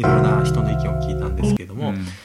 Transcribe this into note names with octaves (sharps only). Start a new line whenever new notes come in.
C2 D#3 F#4 C5 E5 F5
C2 G#3